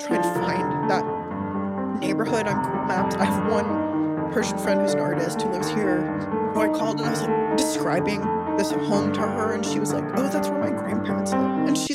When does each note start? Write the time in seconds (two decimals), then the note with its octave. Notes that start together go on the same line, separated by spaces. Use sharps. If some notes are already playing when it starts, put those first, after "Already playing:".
Already playing: D4
0.11 F3
0.35 F1
0.59 D3
0.83 A3
1.07 F2
1.31 G2
1.55 G3
1.78 C4
2.02 D#3
2.26 F1
2.50 C3
2.74 G3
2.97 F2
3.21 G2
3.45 A#3
3.69 D#4
3.93 D#3
4.17 F2
4.41 G3
4.65 D4
4.88 D3
5.12 D#2
5.36 A3
5.60 D#2
5.83 D#3
6.08 G2
6.31 A3
6.56 D#4
6.79 D3
7.03 D#2
7.28 A3
7.51 D#4
7.75 D3
7.98 F2
8.22 A3
8.47 D#4
8.70 D3
8.94 G2
9.18 G3
9.42 A#3
9.66 D3
9.90 A#1
10.13 G3
10.37 D4
10.61 A2
10.85 G2
11.09 G3
11.32 C4
11.56 D#3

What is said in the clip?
trying to find that neighborhood on Google Maps. I have one Persian friend who's an artist who lives here who I called and I was like describing this home to her and she was like, "Oh, that's where my grandparents lived." And she